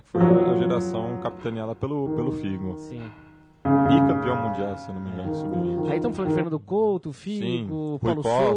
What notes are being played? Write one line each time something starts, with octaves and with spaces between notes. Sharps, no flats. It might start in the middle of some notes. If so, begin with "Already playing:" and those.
F3
F#3
D#3
C#3
C#3
D#3
F3
D#3
D#3